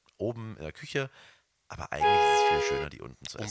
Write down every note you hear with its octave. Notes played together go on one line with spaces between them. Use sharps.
G#4 B4 F5 G#5